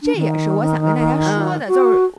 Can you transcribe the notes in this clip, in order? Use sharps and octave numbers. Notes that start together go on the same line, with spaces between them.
D4
D#3
F#4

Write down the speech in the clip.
这也是我想跟大家说的，就是